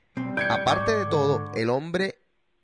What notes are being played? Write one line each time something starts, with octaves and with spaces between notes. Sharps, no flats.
B1 G3 C4
D5 G6 G#6 C#7
G#2 D5 C#6 D6
D3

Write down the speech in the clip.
Aparte de todo, el hombre